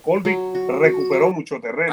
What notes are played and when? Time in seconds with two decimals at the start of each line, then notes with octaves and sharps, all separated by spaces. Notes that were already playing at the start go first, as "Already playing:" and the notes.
0.25 F#3
0.55 F#4
0.84 F#4
1.14 F#3